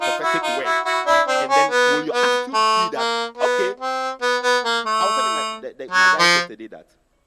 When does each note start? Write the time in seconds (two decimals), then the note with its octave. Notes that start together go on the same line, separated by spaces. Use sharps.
0.01 D#4 F4
0.22 E4 F#4
0.42 D#4 F4
0.64 E4 F#4
0.85 E4 F#4
1.06 D4 E4
1.27 C4 D4
1.49 C#4
1.69 B3
2.11 B3
2.54 A3
2.95 A#3
3.38 B3
3.80 C4
4.22 B3
4.43 B3
4.64 A#3
4.85 A3
5.91 F#3
6.19 F3